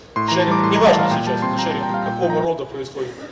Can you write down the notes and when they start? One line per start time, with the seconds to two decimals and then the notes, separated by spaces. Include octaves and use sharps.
0.16 A2 C6
0.28 E3 A#5
0.39 A5
0.48 G3 D6
0.64 A2 C6
0.76 A2 A#5
0.87 A5
0.95 E3 F5
1.06 A5
1.11 A#2 G5
1.27 G3 A5
1.42 C4 C6
1.58 A#2 A#5
1.70 A#2 A5
1.83 G5
1.90 G3 F5
2.06 A#2 G5
2.22 F3
2.30 A#5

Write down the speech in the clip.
э, шеринг, неважно сейчас, это шеринг какого рода происходит.